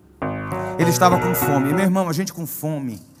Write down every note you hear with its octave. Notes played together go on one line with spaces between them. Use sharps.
G#1
F#3
B2 B4
A#4
B1
A#4
B1 F#4
F#3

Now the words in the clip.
ele estava com fome. E meu irmão, a gente com fome